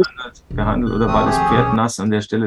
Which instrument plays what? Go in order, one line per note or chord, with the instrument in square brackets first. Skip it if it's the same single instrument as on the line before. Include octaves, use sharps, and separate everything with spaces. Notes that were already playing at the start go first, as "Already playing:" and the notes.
[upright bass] E1
[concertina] F#6
[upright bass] D#3 F3 [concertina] A3 C4 D#6
[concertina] G4 G#4
[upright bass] C2 B2 [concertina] C#4 C#5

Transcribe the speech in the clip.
behandelt, behandelt, oder war das Pferd nass an der Stelle?